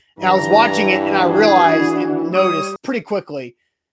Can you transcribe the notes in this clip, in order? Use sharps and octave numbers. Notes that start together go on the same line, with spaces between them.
G2 E3 A#5
D4 F#4 G#4
G3 C#5 D#6